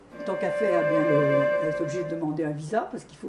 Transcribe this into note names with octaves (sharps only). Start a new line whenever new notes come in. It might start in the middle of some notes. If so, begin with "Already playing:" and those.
C5 D5